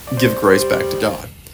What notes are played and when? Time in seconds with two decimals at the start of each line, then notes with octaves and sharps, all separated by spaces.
0.07 D5
0.17 C3 C5
0.50 G3 C5
0.82 D#3